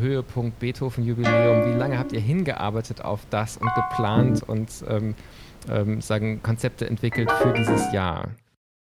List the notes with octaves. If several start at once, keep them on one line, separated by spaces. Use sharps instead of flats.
C#4 D4 F4
F#5 C6 C#6
C2 A2 D4
B2 B6
A#4 E5 G5 D6 F#6
F4 G4 G#4 C#5 D#5
A#3 D7 F7
C#2 A#2 F3 D#4 A#4
F#5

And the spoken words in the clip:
Höhepunkt Beethoven-Jubiläum? Wie lange habt ihr hingearbeitet auf das und geplant und ähm, ähm, sagen Konzepte entwickelt für dieses Jahr?